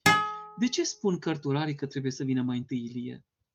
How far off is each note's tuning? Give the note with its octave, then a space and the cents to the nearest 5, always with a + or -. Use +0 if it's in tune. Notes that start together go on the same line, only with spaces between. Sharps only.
G#4 +30